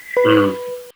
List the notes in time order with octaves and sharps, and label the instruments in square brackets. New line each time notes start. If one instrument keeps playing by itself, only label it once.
[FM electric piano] B4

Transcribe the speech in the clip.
うん。